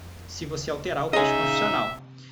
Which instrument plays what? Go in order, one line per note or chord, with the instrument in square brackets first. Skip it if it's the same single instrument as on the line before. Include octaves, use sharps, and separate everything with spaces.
[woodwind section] C#3 [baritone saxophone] D#4 [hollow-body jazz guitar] D#5 G#5 [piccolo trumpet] E5